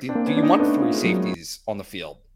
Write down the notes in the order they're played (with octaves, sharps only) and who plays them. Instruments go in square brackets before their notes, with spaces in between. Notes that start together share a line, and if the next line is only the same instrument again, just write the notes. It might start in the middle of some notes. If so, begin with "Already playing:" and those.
[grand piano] C4 D4
[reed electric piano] A#3
[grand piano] B3 C#4
[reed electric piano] D4
[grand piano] C#4 D#4
[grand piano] A3 B3 [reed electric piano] D4
[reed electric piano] F4
[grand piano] G#3 A#3
[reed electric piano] F#3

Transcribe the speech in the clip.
Do, do, you want three safeties on the field